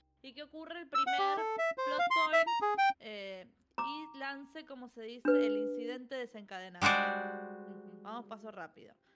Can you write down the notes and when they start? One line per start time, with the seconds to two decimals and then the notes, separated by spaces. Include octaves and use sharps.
0.95 E6
1.07 F#5
1.18 G4
1.37 A4
1.58 E5
1.78 C5
1.99 F5
2.10 C6
2.33 E5
2.47 A#5
2.62 G#4
2.78 G5
3.78 A#5 D6
5.25 D4 B4
6.82 G3 G#3 F#4 C5 D5